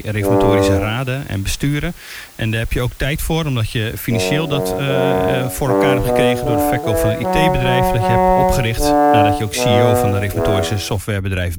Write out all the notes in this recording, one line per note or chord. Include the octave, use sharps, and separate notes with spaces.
G2
F#2
F#2
F#2
G2
B2
D3
E3
F#3
F#3
F#3
D3
B2
E2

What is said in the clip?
reformatorische raden en besturen. En daar heb je ook tijd voor, omdat je financieel dat uh, voor elkaar hebt gekregen door de verkoop van een IT-bedrijf dat je hebt opgericht. Nadat je ook CEO van de reformatorische softwarebedrijf